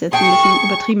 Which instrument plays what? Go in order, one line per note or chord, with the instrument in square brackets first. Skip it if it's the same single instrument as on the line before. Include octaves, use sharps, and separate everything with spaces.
[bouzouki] G#4 G5 A5 [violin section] C#6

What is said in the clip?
jetzt ein bisschen übertrieben